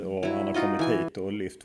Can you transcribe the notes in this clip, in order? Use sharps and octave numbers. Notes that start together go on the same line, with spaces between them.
F#3 E4
D#4 F4 F#4 D#5
E3 G#5